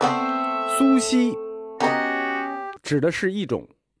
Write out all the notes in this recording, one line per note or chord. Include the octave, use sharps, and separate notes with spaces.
A3 B3 C4 C5 D5 E5 F#5
B3 C#4 F#4 G4 D#5 G5 A#5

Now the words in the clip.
苏西指的是一种